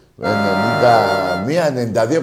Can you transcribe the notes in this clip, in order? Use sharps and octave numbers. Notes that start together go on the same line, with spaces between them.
F#2 D#3 G3 F5